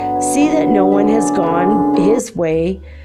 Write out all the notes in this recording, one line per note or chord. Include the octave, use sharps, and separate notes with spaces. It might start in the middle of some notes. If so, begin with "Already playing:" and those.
Already playing: D3 F#3 B3 F#4
C#5
D3 F#3 B3 E5
F#2 D3 G#3 D4 E5
D5
D5
F#2 D3 G#3 D4
F#2 C#3 E3 C#5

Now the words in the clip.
see that no one has gone his way